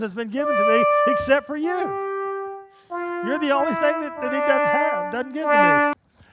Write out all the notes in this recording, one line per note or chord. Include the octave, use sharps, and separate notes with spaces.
D5
G4
F4
E4
D4
D4